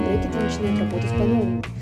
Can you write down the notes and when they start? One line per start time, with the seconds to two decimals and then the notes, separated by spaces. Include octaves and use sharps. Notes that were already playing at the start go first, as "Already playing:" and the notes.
Already playing: F#2 F#3
0.31 E2 E3
0.61 G#2 G#3
0.91 A#2 A#3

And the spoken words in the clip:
брекеты начинают работать по-новому,